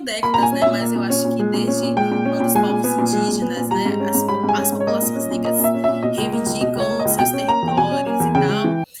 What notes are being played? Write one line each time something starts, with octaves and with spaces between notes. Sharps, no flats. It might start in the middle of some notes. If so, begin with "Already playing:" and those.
A#3 B5
A#5
A#2 G#5
C#4
A#2 E5
A#3
A#2
C#4
A#2
G#3
A#2
C#4
A#2
G#3 G5
A#2
C#4
A#2
G#3 G#5
A#2
B3
A#2
G#3
A#2
B3
A#2
G3 A#5
G#2
C#4
G#2
G3 B5
G#2
G#5
C#4
G#2
C#5
A#3 D#5
A#2
C#4
A#2
A#3 D#5
A#2 E5
C#4
A#2 E5
B2 D#5
C#2
A#3
C#2
B2 D#5
C#2 C#5
A#3
D#5
C#2
B2 G5
C#4
A#3 A#5
E2
G5
B2 G#5
C#4
A#3
E2
C#3 G5
G#3
E3